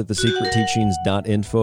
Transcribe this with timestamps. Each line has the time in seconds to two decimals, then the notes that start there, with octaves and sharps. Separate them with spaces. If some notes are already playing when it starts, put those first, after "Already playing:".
0.18 F#4
0.27 G4
0.36 F#5
0.45 A#4
0.53 F#5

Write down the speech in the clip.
at thesecretteachings.info.